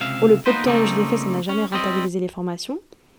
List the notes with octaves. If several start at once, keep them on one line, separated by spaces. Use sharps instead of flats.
C#2 C3 E5 F5
A#3 B3 D#4 B4 C5
C#3 G3 A3 A#3 C4 D#4
C#4
G3 C4 D#5